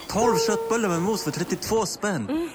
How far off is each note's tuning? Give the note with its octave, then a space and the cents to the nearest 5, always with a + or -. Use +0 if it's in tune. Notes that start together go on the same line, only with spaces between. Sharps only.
A#4 -40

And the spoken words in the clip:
12 köttbullar med mos för 32 spänn.